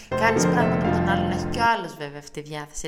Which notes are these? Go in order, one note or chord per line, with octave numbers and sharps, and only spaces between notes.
F1 C5
A4
F2 D3 F3 A#4
C5
F1 E5
F2 D3 F3 F5
F5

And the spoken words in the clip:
κάνεις πράγματα με τον άλλον, να έχει και ο άλλος βέβαια αυτή τη διάθεση.